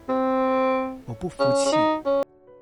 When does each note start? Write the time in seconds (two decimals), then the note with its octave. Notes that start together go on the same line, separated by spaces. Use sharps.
0.09 C4
1.40 C#4
1.66 C#4
1.72 D#4
2.06 C#4